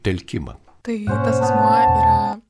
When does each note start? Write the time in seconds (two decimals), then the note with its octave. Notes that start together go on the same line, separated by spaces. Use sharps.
1.07 G#2 B2 A#3 C#4 C5 F#5
1.42 B3 A5
1.87 E2 B2